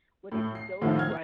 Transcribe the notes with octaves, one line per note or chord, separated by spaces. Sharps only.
A2
C7
A2 D3 D#3 F3 E4 F4
F6 G#6